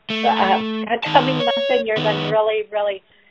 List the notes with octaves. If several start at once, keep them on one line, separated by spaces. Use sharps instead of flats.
A3
D#3 A5
C#5
D#3 B3